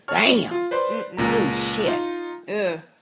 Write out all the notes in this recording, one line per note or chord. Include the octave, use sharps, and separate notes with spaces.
C#5 A5 C#6 F6
F4
B4 C5 D5 C6
C#2 A#2 A#5
D#4 F4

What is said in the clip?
Damn. Oh shit. Ugh.